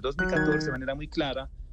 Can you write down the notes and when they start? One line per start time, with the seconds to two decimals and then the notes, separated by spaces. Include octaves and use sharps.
0.19 F#3 F#6
0.35 D#3 G#6
0.52 G#6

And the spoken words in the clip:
2014 de manera muy clara